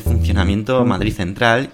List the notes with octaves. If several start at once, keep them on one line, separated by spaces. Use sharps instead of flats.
E2
B2
F1